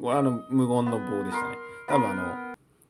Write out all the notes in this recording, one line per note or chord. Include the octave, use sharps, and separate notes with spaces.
D#5
B3
A#4 C6
B3 A#4 C6